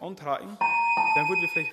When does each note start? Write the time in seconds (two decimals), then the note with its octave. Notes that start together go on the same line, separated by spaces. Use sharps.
0.61 A#5 D#7
0.97 A5